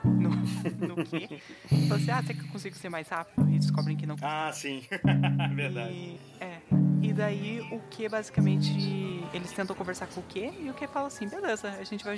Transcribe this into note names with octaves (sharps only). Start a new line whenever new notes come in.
B2 F#3 A3 D4
C#3 E3 B3 D4
D3 G3 B3
C#3 G3 C#4
D3 F#3 B3 D4
D3 G3 D4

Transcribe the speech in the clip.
no, no que. Ele fala assim: ah, será que eu consigo ser mais rápido? E descobrem que não Ah, sim, verdade. E, é. E daí o que basicamente eles tentam conversar com o que e o que fala assim, beleza, a gente vai